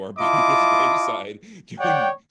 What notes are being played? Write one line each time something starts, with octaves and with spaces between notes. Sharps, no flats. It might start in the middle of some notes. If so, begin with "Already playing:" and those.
E4 F4 D#5 A5 D6
C#5 D5 F#5 G5